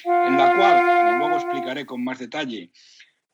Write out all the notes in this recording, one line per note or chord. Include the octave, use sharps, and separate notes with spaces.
F4 F5 F#5